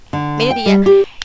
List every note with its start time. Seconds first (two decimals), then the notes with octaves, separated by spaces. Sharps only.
0.13 D3
0.51 G5
0.66 G3
0.86 G4